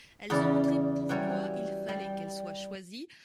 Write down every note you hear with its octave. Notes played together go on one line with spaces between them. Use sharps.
E2 C#3 E3 C#4 E4 D5
E3 F#3 G3 C#5
G3